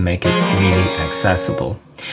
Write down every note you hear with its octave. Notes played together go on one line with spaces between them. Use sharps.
F3 G#3
G3 A#3
G3 A#3
A#3 C#4